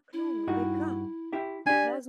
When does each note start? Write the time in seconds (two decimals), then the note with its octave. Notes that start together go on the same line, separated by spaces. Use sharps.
0.13 E4
0.47 G2 D#4 F#4
1.33 E4 G4 E5
1.67 D4 G4 D5 G#5